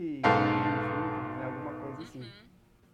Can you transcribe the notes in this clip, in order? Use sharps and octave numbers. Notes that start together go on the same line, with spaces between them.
B1 G#2 A4 F5 G5